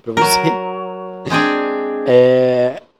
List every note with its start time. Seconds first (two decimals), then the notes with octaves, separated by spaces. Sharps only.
0.17 F#3 A#4
1.30 G#3 C4 D4 G#4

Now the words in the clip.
pra você, é,